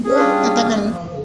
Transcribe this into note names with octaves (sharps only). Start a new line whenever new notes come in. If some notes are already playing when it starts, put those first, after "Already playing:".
G3 C#4 D4 F4 G#4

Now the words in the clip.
Dia mengatakan